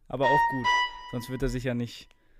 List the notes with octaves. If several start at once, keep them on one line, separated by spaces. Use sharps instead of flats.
A#5
B5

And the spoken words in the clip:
Aber auch gut. Sonst wird er sich ja nicht